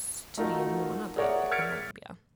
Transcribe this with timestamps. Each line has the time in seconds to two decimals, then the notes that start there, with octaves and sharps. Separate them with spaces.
0.37 A3 D#4 F4 F#4 A#4
1.17 G#4 A#4 C#5 D5 E5 F#5
1.52 F6 G#6 A6 B6 C#7 D7